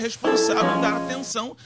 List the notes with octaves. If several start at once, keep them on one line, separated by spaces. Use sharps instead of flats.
E4 A4
F3 G#3 C#4